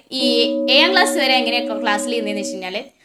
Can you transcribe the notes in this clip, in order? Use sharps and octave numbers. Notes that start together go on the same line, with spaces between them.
B3 D#4 C#5